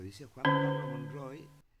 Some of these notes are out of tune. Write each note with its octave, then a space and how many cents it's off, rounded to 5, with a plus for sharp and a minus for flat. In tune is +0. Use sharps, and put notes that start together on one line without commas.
D3 +0 C#4 +10 C5 +0